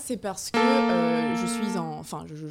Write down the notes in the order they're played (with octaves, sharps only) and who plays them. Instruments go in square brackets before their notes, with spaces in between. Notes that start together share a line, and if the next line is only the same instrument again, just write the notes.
[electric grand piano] A#3 A4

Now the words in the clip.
c'est parce que euh, je suis en. Enfin,